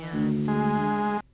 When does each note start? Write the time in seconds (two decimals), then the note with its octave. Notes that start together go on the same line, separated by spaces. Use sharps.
0.13 D2
0.48 G#3